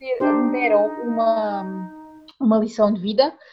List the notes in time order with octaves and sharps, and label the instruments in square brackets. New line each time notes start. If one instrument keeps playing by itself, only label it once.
[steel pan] D4 G4 C5 [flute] D#4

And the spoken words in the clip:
me deram uma, uma lição de vida